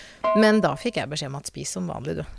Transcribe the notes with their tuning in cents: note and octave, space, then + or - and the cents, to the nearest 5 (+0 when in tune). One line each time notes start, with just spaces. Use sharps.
E5 -35 C6 +5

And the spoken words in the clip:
Men da fikk jeg beskjed om at spis som vanlig, du.